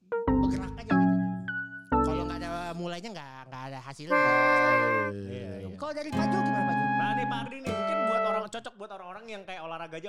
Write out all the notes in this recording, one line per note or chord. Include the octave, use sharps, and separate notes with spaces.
A#4
G1 C#2 C4 A4 A#5
G#1
A#2 F#3 C#4 E5 G#5 G#6
F#6
C2 B3 D4 A4 A5 E6
D4 C5
C3 G#3 C#4 G#5
G3 A4 E5